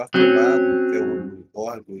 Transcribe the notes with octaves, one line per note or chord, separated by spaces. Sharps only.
F#3 C4 C#4